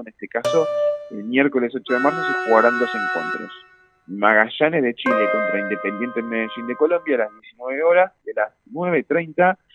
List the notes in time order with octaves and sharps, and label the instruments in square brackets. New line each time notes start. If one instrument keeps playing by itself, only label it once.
[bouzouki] D5
[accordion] F#4 E6
[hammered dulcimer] C5 D#5